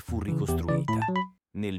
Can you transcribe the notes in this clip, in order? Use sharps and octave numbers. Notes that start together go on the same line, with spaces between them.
E2
C#3 E3
E2 G4
C#3 E3 D5
A2 B5
A5
F#3
B5